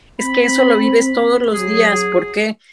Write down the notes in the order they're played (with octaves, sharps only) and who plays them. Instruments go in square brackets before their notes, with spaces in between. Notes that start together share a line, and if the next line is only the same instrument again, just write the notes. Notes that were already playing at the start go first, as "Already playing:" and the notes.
[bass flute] C4 [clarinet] B5
[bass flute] F#3 [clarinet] G#4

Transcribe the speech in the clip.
es que eso lo vives todos los días. ¿Por qué?